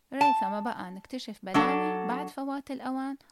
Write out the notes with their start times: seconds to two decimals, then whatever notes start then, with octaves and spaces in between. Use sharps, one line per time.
0.21 A5
1.54 F#3 D4 A4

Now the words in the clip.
ريثما بقى نكتشف بلاوي بعد فوات الأوان